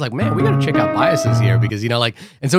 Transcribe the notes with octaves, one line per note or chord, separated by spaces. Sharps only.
A2
C#3
D#4
E5
A#2